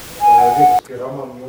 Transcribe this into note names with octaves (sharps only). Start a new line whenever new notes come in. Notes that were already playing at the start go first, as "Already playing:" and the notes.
G#5
F#5
F#5